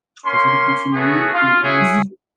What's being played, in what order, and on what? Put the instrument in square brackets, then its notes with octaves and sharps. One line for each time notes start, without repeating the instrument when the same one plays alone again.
[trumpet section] A#3 C#4 C6
A3 B3 C#4 F#4 G#4
F4
E4 F#4 G#4 C#5